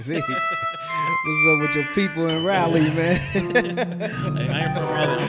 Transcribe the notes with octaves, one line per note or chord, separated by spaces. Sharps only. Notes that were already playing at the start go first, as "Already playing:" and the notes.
E5
C6
D6
D4
F#7
F#1
F3
B1 D3 F3 D#6
G5 A6
D#4 F#4 G4 B4 C5
D#5 G#6
E3 F3 B5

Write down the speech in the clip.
Zeke. What's up with your people in Raleigh, man? Hey, I ain't from Raleigh. I'm